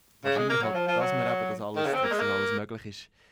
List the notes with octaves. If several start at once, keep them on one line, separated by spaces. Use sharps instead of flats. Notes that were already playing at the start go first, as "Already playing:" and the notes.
C#3
G#3
A#3
F#3
F3
F3
F#3
D#3
C#3
C4
A#3
G#3
A#3